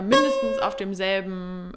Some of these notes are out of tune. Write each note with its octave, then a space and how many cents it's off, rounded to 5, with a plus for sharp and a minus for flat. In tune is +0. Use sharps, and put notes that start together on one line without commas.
C#5 -40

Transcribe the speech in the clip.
mindestens auf demselben